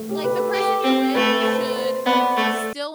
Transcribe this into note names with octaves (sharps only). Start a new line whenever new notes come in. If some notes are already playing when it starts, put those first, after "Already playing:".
Already playing: A3
G4
B4
A4
G4
C4
A3 B4
C5
C5
C5
B3 D5
A3